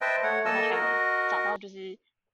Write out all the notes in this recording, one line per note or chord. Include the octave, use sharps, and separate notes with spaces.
B4 C5 D#5 E5 G5 A5
A3 C#5 F#5
A#3 A4 D#5 G#5 A5 E6
F#4 A#4 D#5